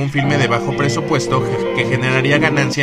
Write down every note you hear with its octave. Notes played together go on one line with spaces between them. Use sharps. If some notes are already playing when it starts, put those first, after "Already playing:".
F5
A#2 G3 G5
F5
A#2 G3
C5
A#2 G3 A#4
G4
A#4
C5
A#2 G3 A#4
G4
C3 D#3 G3 A#4
C5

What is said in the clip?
un filme de bajo presupuesto que generaría ganancia